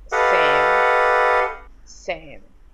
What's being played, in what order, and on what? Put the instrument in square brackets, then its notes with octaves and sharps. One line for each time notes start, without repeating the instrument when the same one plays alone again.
[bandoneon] G4 A4 B4 D#5 F5 F#5